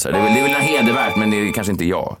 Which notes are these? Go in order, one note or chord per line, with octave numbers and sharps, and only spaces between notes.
A4 C#5 G#5 D6